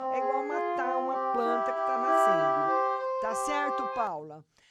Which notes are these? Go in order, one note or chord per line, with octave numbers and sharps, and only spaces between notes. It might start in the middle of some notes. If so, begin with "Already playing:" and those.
Already playing: C4
G#4
F4
C4
G4
E4
G4
E4
G4
C5
C5
G4
C5
G#5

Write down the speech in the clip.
É igual matar uma planta que está nascendo. Tá certo, Paula?